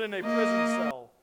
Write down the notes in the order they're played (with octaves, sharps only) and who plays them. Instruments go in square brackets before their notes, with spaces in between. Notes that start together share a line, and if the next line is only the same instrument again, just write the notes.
[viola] A#3 D#5